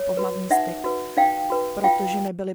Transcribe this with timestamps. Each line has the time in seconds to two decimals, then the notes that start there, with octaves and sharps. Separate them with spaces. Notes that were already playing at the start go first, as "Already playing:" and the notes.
Already playing: C#5
0.17 F#4 B4
0.50 D#4 E5 F#5
0.84 F#4 B4
1.17 D#4 F5 G5
1.50 F#4 B4
1.84 F4 F5 G5